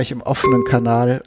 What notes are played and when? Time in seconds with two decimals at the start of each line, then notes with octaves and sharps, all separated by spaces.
0.44 G4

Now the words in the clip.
ich im offenen Kanal